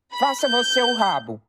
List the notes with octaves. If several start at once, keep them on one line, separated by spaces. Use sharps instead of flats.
B5
G6